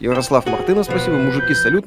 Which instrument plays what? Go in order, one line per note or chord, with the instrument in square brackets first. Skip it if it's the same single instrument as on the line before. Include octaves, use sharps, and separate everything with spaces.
[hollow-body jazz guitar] C5 G5
F#4 G#4
[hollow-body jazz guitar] B2 F3 [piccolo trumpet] B4
[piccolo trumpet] G6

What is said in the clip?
Ярослав Мартына, спасибо. Мужики, салют.